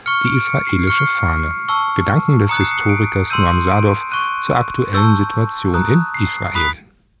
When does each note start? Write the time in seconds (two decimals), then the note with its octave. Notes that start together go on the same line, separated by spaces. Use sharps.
0.06 C#6 F6 C#7
0.26 D7
0.47 C#7
0.67 C7
0.87 C#6 F6 C#7
1.68 A5 C#6 E6
2.49 A#5 D#6 F#6 C#7
2.61 C7
2.71 C#7
2.89 D7
3.30 C6 E6 G6 D#7
3.71 D7
4.11 C#6 F#6 D#7
4.93 A5 C#6 E6 G6
5.74 A#5 D#6 F#6
6.14 C7
6.55 B5 D#6 F#6 B6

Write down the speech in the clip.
die israelische Fahne. Gedanken des Historikers Noam Sadov zur aktuellen Situation in Israel.